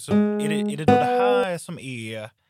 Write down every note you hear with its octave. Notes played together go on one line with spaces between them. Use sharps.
G#3
B3